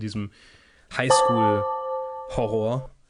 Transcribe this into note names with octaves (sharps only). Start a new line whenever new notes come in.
C5 A5 D6